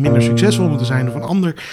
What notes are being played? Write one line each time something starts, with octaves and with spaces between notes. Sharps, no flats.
A#2